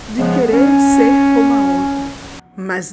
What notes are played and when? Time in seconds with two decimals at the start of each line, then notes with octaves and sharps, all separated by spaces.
0.18 C#3 F3 G#3 B3
0.54 C#4